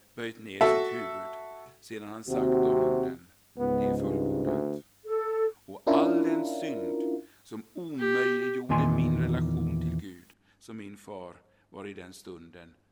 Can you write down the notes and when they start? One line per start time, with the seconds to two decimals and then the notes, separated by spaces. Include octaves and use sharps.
0.61 F#4 A4 E5
2.29 D#2 C3 C4 F#4
3.58 C#2 G#2 B3
4.01 G2
4.44 D2
5.05 A4
5.87 C#4 D4 E4 F4 A#4
7.99 G4
8.69 E2 A#2 D#3 G#5 C6